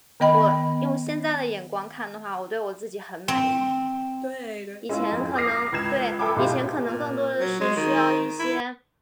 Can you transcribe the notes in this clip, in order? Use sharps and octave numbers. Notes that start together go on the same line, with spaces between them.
D#3 B3 D#5 G5 B5
C4
G#3 C#4 E4 F4
F2
D6 D#6 F6 A#6 C7
C#2 B4 G#6 E7
A4 E5 G5 G#5 B5 D6
G#2 B2 G#3 F4 G4
A#2
F#3
G#3
D#3
E4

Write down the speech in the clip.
我用现在的眼光看的话，我对我自己很满意。对对，以前可能对以前可能更多的是需要一些